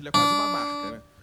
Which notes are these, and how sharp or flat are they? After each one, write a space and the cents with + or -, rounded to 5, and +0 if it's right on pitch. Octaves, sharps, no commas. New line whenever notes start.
D4 -20